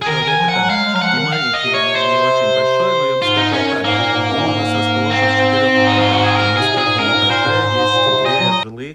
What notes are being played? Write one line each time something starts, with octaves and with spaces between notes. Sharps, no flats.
G#4
D#3 A#4
D#3
G#5
F3
F#5
F#3
G#3 F5
G#3
F#3 F5
F3 F#5
D#3
F5
D#5
C3
C#5
C5
G#2 F4
D#4
F#2 C#4
G#2 A#3
A#2
A#2
G#2
F#2
A#2
G#2
C4
G#2
D#4
F4
F#4
G#4
A#4
C3 G#4
A#2 G#4
G#2
F#2 A#4
A#2
G#2
A#2 C5
G#2
G#2
G#2
A#2
C#3
C3
A#2 D#5
F#3